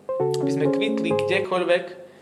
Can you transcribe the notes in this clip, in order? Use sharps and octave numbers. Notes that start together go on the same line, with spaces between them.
C5
C#3 F#4 A4
C#4
C#4 G#4 C5
A3
G#2 G#4 C5